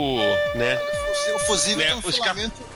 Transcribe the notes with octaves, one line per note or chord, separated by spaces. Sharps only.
D5
D5